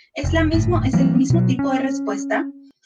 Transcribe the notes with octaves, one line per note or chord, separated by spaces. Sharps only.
F1
G1 A2
E3 F#3 G3 A#3
B2 F#3
C#4